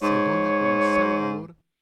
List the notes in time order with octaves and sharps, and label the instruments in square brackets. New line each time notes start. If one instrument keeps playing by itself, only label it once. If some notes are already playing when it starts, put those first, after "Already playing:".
[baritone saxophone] G#2 [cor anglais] C#5